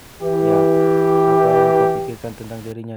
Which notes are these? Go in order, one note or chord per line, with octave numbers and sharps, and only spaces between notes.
E3 G4